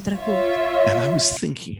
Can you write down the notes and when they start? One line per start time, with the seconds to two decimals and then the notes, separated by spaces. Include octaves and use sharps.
0.13 F4 C#5 E5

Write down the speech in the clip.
trecut. And I was thinking